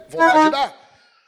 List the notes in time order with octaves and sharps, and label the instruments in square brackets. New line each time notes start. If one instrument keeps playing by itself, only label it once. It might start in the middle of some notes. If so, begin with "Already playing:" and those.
[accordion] E4
F#5
D#4